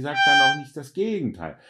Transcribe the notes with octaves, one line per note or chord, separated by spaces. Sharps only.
G5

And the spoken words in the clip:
sagt dann auch nicht das Gegenteil.